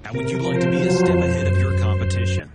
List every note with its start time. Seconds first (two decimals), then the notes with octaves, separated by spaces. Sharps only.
0.14 C3 A#4
0.35 A#4
0.45 F3
0.55 C5
0.77 F#3
1.07 F2
1.38 F#2 C5
1.69 F#2
2.01 F#2